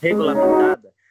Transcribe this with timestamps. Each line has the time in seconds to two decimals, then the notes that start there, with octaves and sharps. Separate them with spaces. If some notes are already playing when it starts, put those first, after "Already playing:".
0.11 G#3
0.23 C#4
0.35 D#4
0.42 F#4
0.49 D#4
0.56 F#4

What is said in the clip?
regulamentada,